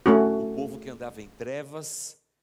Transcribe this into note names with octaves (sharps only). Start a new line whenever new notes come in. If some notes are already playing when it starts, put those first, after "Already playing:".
A3 C#4 F#4